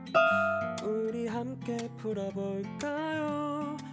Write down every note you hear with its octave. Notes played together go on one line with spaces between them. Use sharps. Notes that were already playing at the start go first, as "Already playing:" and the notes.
E5 F5 D#6